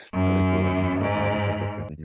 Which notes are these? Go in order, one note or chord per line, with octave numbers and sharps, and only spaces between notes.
F#2
G#2